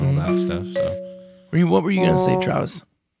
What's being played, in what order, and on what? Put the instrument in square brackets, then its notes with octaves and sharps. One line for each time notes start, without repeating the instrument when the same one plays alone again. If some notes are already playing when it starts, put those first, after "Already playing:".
[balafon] F#3 F4
C#5
[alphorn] F#3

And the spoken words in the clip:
all Mm-hmm. that stuff. So Were you, what were you gonna say, Travis?